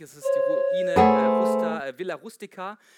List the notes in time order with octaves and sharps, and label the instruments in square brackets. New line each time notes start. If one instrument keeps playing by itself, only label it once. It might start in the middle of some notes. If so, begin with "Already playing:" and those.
[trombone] C5 [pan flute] C#5
[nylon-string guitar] A3 G#4 B4 [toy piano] E4 A4 F#5 [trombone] C5